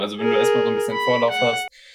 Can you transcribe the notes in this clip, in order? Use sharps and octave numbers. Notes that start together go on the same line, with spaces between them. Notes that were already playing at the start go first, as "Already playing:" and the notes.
G#4 A#4
B5
F#5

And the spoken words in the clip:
Also wenn du erstmal so ein bisschen Vorlauf hast,